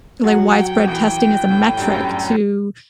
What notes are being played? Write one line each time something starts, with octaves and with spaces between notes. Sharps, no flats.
F#3 F#5
G5
F#3
E3 G5
A2 G5
G2
F#2